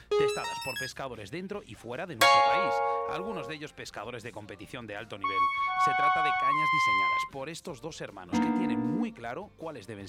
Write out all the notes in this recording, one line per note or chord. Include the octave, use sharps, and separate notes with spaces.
G#4
E6
A#5
E7
G#6
A#4 C#5 F5 G#5
C#6
F#5
C6
A#3 B3 D4 D#4